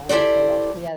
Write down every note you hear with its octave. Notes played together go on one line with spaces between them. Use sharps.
E4 G4 A4 C5 D5